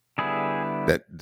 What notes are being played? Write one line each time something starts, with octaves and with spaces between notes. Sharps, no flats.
D3 G3 B3 E4 G#4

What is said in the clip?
That